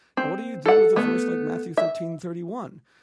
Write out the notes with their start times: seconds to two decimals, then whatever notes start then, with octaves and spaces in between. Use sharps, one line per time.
0.17 C4
0.66 A4 F#5
0.96 A3 B3
1.77 E5